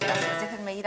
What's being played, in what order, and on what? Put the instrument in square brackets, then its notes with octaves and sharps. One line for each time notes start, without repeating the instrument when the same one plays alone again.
[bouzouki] G3
F#3
G3
E3